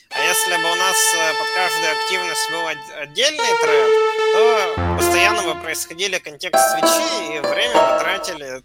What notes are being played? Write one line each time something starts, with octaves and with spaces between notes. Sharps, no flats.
A4 A5
A#4
A4
A4
F2
F4
E5 G5
E4 C#5
D5
A#4 C#5 D#5 E5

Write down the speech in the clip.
А если бы у нас э, под каждую активность был отдельный thread, то постоянно бы происходили контекст свечи, и время бы тратили,